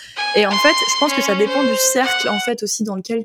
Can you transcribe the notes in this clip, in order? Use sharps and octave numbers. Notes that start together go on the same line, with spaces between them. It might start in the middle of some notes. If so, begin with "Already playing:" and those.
G#5
C6
C#4
C5
F#5